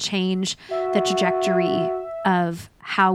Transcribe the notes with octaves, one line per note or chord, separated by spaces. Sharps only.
F#4 E5